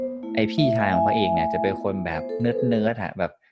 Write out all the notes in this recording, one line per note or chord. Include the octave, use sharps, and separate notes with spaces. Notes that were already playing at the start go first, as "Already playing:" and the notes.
Already playing: B3 C5
A3 E4
E5
G#5
E5
B3 F4
C5
A4
A4
B4
G#4
A4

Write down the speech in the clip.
ไอพี่ชายของพระเอกเนี่ย จะเป็นคนแบบ nerd nerd อะแบบ